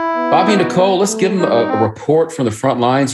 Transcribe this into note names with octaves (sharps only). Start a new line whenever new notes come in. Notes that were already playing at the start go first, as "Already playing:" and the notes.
Already playing: E4
B3
D#4
F#4
A3
G3 D#4
D#4
C4